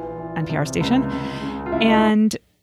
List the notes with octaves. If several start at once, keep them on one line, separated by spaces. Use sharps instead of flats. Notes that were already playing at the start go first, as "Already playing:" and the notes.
Already playing: A#1 E3 F4
E3
C3
C#2
C#2
C#3
F4
C#2 E4
D#4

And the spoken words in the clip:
NPR station, and